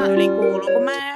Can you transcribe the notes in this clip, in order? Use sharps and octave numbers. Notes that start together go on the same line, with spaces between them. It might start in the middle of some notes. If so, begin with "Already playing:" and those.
Already playing: G3 C#4
F4
A#4
C#5